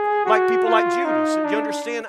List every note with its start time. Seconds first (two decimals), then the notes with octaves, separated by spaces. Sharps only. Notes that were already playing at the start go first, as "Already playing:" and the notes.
Already playing: G#4
0.25 F#4
0.65 F4
1.05 D#4
1.45 D4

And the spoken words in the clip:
like people like Judas. Do you understand?